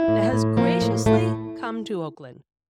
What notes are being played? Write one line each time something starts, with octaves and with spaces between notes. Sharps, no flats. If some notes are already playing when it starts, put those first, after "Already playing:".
Already playing: E4
A2
A2
F3 A#3
A2
A2 A3